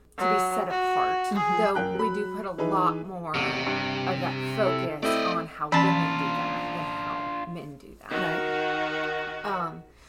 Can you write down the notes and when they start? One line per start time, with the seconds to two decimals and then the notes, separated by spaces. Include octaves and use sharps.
0.17 F#3
0.70 F#4
1.35 G#4
1.75 F#2 A#4 G5 F#6
1.95 F#3 B5
2.58 E3 D#4 G#4 B4
3.34 A1 E2 C3
3.67 G2
4.66 E4 A4
5.03 A3 C4 E4 D5 D#5
5.72 E3 C#4 D4 F4 A5 B5
8.11 D#3 F#4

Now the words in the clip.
to be set apart. Mm-hmm. Though we do put a lot more of that focus on how women do that than how men do that. Right. Um,